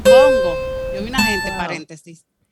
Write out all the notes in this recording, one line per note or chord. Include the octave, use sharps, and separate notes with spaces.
C5
A5